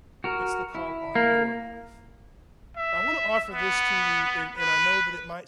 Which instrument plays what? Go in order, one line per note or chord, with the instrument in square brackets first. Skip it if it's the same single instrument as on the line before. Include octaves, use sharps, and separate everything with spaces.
[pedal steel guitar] F#4 A#4
E4
[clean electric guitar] A#3
[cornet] E5
B3
B4